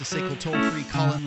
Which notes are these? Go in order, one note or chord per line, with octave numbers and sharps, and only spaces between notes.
F#3
A3 C#4 E4
C#3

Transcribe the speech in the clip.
a SACL toll free call in